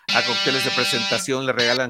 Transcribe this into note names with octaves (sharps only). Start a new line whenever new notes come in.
G3
D4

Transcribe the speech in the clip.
a cócteles de presentación, le regalan